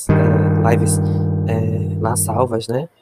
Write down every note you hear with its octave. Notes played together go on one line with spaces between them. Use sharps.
G2 D#3